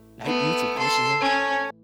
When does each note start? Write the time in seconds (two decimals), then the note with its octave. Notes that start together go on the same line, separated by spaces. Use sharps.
0.22 A3 B3
0.78 A4 C6
1.20 C#4